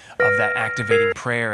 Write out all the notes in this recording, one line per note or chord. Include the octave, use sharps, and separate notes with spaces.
B4 F6 A#6 D7
A#4 E6 G#6 C7 F7